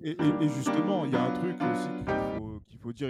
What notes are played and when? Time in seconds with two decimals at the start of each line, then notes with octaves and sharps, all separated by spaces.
0.19 D#3 G3 A#3 D4
0.66 D#3 G3 A#3 D4
1.13 F#3 B3 D4 F4
1.60 F#3 B3 D4 F4
2.07 A#2 G3 C4 D#4 G4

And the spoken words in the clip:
et- et- et justement, il y a un truc aussi qu'il faut qu'il faut dire